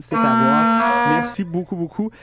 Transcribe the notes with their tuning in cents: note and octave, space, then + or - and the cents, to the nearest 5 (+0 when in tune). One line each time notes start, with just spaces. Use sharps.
A#3 -45
A#3 +45